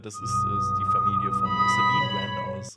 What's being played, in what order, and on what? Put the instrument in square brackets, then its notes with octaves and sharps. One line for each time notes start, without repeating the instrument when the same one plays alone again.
[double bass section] B1 G2 [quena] D#6
[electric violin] B5
[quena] C#5